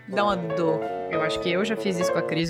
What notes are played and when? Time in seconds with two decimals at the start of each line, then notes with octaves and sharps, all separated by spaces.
0.13 C3
0.18 A#2 A#4
0.42 A2
0.50 C#5
0.59 F#2
0.66 A2
0.82 F5
0.89 F#2
1.13 A2 D#5
1.44 F#2
1.77 A2
1.85 F#2
1.94 A2
2.01 C#5
2.09 A#2 C5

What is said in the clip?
dá uma dor. Eu acho que eu já fiz isso com a Cris